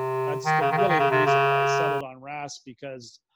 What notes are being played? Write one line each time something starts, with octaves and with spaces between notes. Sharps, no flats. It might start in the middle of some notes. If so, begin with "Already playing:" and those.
Already playing: C3
D#3
C#3
D#3
C#3
D#3
C#3
C3
C#3